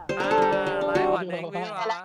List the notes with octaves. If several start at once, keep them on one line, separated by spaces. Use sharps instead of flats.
G3 C5
D4 A#4
A4
G3 A#4
G3
G3
D4
G3 F#4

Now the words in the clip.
啊，来欢迎你啊！